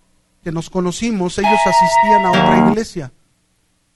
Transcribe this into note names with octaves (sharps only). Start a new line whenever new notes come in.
E5 G#5 A#5
D#2 F#3 A#3